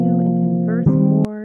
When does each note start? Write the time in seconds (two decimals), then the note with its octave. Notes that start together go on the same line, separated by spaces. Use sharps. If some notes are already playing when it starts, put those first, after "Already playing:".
Already playing: C3 F3 A#3
0.86 D#3 G3 C4